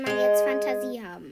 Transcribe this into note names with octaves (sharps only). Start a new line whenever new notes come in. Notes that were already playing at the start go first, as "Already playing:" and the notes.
G#3 D#5